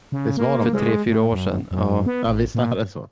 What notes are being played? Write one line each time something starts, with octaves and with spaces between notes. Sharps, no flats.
C#3
A#3
G#3
A2
F#2
F#2
B3
A1
A#2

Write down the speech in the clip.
Visst var de för det? tre, va? fyra år sedan. Ja, Ja, visst är det så.